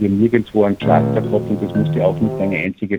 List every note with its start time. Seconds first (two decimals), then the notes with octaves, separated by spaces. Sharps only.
0.81 C#2 A#2 D#3 A3
1.24 F2 F#4
1.75 D#3
2.20 C3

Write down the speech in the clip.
wir haben nirgendwo ein Cluster gehabt und es musste auch nicht eine einzige